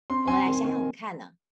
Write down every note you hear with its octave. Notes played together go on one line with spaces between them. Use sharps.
C4 C6
C4 G#5 C6
D#3
D#3